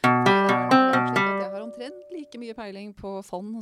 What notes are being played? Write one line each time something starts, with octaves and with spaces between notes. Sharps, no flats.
B2
G3
B2
C4
B2
G3